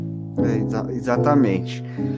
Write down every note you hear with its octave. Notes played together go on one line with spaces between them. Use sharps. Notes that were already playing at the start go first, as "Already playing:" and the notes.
Already playing: A1 A2 E3
C2 C3 G#3 B3 D4
B2 B3 F4 A4
C3 G#3 D4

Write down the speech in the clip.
É, exa exatamente.